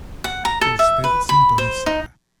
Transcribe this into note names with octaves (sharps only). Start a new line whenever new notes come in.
F#5
A#5
A4
E5
B4
B5
C5
D#4